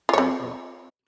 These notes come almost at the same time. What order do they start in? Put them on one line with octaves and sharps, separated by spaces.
F4 C#5 C4